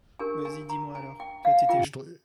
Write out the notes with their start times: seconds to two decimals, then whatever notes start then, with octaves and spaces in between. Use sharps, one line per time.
0.19 D4 G4 A#4 G#5
0.45 G#5
0.70 A#5
0.95 G#5
1.20 G5
1.45 F5
1.69 F4 G5